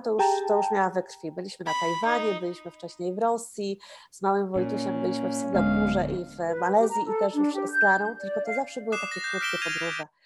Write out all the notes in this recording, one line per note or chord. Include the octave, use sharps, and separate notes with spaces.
G4 G#4 G5 A5 A#5
B5
D#4
A#2 C#4
D1 D3 G#3 B3 F5
B4
G4
A#5
A4
D4
G4
G6
D5
F5
D6 D#6 F#6 C7 E7
A#6
G6
F6 B6 D7 E7 G7
F6 G#6 A#6 D#7 F7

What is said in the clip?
to już, to już miała we krwi. Byliśmy na Tajwanie, byliśmy wcześniej w Rosji, z małym Wojtusiem byliśmy w Singapurze i w Malezji i też już z Klarą, tylko to zawsze były takie krótkie podróże.